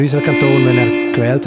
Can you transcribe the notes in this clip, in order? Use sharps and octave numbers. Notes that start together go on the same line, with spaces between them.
D4 F4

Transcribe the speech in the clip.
unseren Kanton, wenn er gewählt